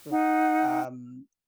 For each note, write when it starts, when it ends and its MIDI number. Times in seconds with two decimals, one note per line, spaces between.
0.11 0.79 63
0.11 0.79 78